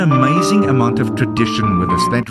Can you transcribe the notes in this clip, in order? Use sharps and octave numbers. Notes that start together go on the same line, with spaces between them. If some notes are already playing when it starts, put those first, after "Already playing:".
Already playing: D#3
D4 D6
D6
G3 D#6
G2
A2
D#4
A3 D6
A#1 D6
F#3 C6